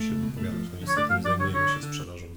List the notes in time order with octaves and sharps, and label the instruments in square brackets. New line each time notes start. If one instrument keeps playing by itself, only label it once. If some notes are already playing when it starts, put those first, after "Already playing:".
Already playing: [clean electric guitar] A3
C#2
B2
A3
F3
F2
D3
[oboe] C#5
[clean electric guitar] A3 [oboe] D5
[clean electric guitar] F3 [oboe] F5
[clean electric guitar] F2 [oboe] D5
[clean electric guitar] D3 [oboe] C#5
[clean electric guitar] D3 [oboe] C#5
[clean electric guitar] D4
D3